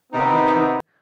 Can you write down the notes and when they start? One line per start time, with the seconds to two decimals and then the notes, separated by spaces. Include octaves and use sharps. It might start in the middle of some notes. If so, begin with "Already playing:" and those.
0.13 C3 D#3 B3 D#4